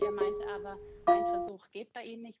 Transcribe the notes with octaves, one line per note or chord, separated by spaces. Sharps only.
G#4
G#4
F4 F5 D6